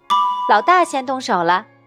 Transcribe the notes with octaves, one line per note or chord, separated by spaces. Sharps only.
B5 D6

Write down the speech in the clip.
老大先动手了，